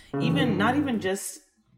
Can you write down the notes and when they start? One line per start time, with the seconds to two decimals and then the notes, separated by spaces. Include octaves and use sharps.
0.14 C#3
0.22 E3
0.30 G2
0.39 D#3
0.47 G2